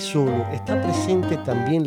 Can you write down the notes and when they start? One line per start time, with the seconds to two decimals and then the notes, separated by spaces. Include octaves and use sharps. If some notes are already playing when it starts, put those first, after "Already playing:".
Already playing: G3
0.26 G2 A#3
0.68 G2 C4
0.84 F4
0.95 D#4
1.09 G2
1.23 D#4
1.51 G3 G4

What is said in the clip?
solo, está presente también